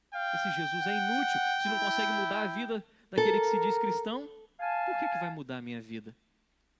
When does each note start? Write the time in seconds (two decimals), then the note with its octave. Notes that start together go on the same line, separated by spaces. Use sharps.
0.15 F5 G5
0.81 F#5
1.67 E4
3.18 A4 A#4
4.60 F5 G#5 A5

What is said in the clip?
esse Jesus é inútil, se não consegue mudar a vida daquele que se diz cristão, por que, que vai mudar a minha vida?